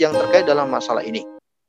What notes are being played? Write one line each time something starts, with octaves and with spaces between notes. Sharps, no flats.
D#4 C5 G#5